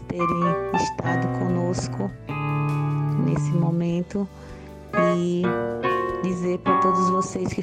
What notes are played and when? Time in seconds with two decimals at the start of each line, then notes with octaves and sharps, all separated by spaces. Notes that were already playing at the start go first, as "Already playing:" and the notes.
0.19 C6 D6 D7
0.42 G4 D5 C#6
0.74 A5
1.03 B2 B3 C4 F#5 A#6
2.29 D3 G#4
4.93 G#4 C#5 D#5
5.43 A#2 G3 F#5
5.83 F4 F#4 C5
6.66 F#3 G3 C#4 C#6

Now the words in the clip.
terem estado conosco nesse momento e dizer para todos vocês que